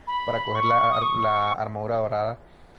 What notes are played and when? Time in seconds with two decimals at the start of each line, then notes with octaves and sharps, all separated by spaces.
0.07 B5
0.55 C#6
0.91 D#6
1.02 C#6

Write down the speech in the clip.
para coger la, armadura dorada